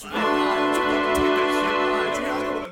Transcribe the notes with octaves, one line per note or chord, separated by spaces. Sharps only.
A3 D4 F#4 B4 E5 C6